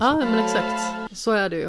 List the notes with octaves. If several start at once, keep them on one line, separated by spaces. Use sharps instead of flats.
F#3 A3 A4 C5 F5 A5 B5